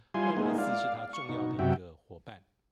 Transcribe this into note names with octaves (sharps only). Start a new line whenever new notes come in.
G3 E4 F4 G#5 C6
G#3 A#3 B3 D#4 E4
D5 F5
C#6
B2 D#4
F#2 C3 F#4 E5 G5